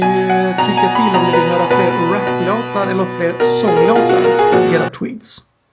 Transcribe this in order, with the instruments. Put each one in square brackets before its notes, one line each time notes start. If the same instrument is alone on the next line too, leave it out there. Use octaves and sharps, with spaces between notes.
[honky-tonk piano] B2 G#5
F#5
B2 A#5
G#5
B5
B2 A#5
B4
B2 B4
B2
B2
B2 A#4
G#4
A#4
G#4
B2 F4
F#4
A#4
G#4
A#2 F3 F#4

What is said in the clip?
ju tycka till om ni vill höra fler raplåtar eller fler sånglåtar i era tweets.